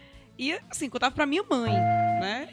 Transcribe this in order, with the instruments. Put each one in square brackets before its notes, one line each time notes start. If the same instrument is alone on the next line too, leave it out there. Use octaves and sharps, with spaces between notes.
[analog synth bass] A2 [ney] F5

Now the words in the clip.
E, assim, contava pra minha mãe, né?